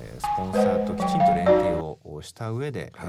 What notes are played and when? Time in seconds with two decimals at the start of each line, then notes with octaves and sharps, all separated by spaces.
0.24 G#5
0.53 G#3 B4 C5 D#5 F#5
1.00 F#3 G5
1.20 F5
1.46 D#4 F#4 D5